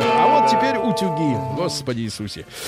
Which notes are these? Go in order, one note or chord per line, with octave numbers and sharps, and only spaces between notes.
A3 A#3 A4